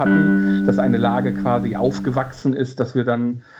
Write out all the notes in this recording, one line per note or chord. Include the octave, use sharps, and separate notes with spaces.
G3 D4 F#6